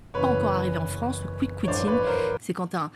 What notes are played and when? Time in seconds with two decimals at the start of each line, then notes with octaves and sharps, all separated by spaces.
0.14 F#1 E2 C#3 E3 B4 C#5
1.64 C#5
1.68 A1 G2 D3 F3 C5 D5
1.87 B4 C#5
2.07 A#4 C5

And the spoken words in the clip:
pas encore arrivé en France. Le quick quitting, c'est quand